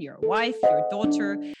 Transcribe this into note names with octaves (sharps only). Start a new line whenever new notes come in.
A4
C5 D#5 F#5
D4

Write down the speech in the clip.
your wife, your daughter,